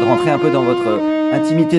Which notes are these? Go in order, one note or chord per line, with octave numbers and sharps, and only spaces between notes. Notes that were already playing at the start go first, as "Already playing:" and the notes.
Already playing: F4
F4
D#4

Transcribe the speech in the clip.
de rentrer un peu dans votre euh, intimité